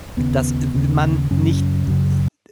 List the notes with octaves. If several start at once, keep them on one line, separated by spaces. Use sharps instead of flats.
D#2 C#3 B3
D#2 C#3
F#2 C#3 C#4
F#2 C#3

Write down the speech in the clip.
dass man nicht äh,